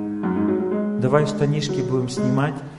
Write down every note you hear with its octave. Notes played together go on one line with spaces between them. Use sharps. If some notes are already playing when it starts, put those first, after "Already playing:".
Already playing: G#2
F#2
G#2
F#3
F#3
G#3
G#3
F#3
G#3